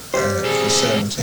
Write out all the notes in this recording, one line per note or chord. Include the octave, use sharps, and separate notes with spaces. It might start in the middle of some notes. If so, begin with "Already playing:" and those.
G3 C5
C2 G#4 A4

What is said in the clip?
for 17.